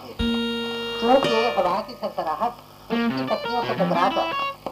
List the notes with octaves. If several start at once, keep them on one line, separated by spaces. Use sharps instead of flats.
A#3 A#4
D5 D#5
A#3
C3
D5
A#4
B2
F2
C4
E4
C#5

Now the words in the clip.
देती है। क्योंकि हवा की सरसराहट पुष्प की पत्तियों से टकराकर